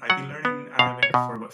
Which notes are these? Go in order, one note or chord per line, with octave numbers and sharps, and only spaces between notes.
F#3 F#5
B3
B2 F5
C#5
B2